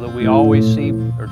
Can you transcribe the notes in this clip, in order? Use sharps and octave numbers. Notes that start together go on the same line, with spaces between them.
A2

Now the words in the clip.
that we always see or